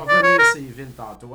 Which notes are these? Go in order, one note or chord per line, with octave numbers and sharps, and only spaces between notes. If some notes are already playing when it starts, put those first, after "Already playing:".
D5
C#5
A#4